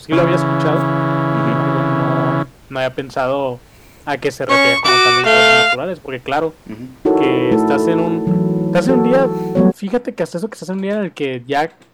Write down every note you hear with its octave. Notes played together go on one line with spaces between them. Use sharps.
C#3 E3
C#4 C#6
F#4 D6
A3 F5
D#4 E4 F#4 A4 A#4 C#5
A3 E4 A4
E3 F#3
F#4 A4
F#3 G3 A3 B3 F#4 C#5